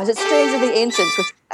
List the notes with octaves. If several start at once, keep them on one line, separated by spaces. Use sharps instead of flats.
G4 A4
D6 A6 B6